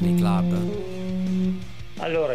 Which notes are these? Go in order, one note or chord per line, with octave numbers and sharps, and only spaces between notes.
F3
G#3
F#3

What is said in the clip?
nei club? Allora,